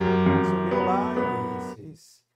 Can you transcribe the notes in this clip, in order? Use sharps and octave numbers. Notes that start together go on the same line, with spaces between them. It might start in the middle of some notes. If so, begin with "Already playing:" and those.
Already playing: F#2 G4
F#2
B3
B3